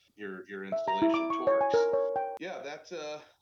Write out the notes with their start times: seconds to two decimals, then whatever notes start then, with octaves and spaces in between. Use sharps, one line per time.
0.72 E5
0.88 A#5
1.02 E4
1.14 D6
1.30 C#6
1.47 C#5
1.61 G#5
1.74 A#4
1.93 C#5
2.16 G5